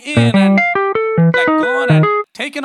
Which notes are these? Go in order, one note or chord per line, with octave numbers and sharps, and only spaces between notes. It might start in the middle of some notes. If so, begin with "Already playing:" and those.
A#2
G3
F5
G4
A4
E3
B4
D#4
B4
D#3
G#4